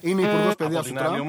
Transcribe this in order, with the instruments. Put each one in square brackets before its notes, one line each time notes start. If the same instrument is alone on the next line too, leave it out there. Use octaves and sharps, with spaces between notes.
[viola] G#3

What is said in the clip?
είναι υπουργός παιδείας από, του την άλλη, Τραμπ.